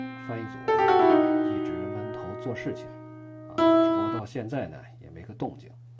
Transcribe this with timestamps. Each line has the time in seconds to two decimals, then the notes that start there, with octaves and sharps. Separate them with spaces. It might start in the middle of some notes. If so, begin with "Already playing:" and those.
Already playing: C4
0.68 A4
0.78 G4
0.88 F#4
0.99 E4
1.09 D#4
3.58 E4